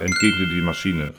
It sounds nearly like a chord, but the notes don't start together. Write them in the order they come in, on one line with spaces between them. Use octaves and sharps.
C7 F6 F#6 E7 G7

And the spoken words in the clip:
entgegnete die Maschine.